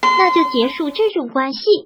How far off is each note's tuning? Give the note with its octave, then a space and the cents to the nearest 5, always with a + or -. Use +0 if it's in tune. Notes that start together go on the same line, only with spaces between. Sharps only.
C6 -30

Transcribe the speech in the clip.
那就结束这种关系。